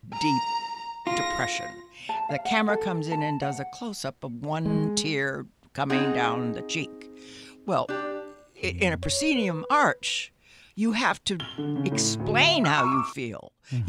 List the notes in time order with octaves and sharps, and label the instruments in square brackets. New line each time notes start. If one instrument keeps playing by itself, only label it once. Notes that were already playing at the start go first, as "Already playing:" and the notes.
[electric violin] A#5
[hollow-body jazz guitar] F4 [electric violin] A#6
[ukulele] A5
F5
F#5
A4
A5
F#5
[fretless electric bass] G#3
[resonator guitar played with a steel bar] C4 D#4 G#4 F#5
D4 G4
[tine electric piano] F2
C#5
B4
[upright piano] G7
D3
C#3
A2
D2
E5
E6
C#6
D6